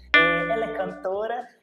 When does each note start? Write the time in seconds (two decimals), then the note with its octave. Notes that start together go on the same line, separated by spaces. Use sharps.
0.14 D4